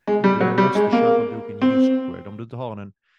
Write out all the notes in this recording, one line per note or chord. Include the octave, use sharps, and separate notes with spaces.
G#3
G3
F#3
G3
G#3
A#3
C4